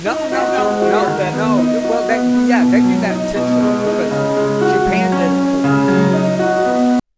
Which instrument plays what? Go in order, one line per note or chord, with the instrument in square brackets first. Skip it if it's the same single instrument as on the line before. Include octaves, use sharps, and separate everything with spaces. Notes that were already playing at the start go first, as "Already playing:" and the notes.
[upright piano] D#4
F#4
G#3
F#4
D#3
B3
D#4
F#4
B3
B3
B2
F#3
D#4
B2
G#3
D#4
C#3
G#3
F#4
F#3
C#4
C#4
C#3
F#3
D#4
F#4
B3